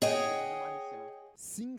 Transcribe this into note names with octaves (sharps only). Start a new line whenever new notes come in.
G#4 C#5 D#5 F#5 G5